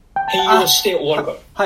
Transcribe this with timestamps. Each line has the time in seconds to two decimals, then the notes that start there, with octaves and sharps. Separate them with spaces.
0.16 G5
0.28 A5
0.39 F#5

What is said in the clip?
変容して終わるから。